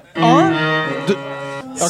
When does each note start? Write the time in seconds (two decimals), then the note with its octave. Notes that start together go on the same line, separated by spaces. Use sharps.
0.15 E3
0.51 D#3
0.88 C#3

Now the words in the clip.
Un, deux, OK.